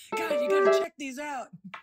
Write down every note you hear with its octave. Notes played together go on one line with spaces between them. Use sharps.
A4
D5
G4
G#4 E5